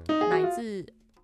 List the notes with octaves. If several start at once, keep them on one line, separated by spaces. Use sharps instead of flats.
D#4
G#4
F#4
F4